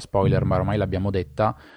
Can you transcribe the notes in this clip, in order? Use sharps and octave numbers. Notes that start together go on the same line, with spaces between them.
D2 B2 D3 A3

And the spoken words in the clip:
spoiler, ma ormai l'abbiamo detta,